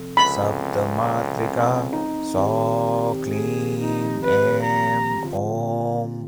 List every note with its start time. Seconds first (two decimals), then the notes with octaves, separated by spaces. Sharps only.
0.17 C#2 B5
3.28 G#4
3.81 D#4
4.24 B4
4.64 A#5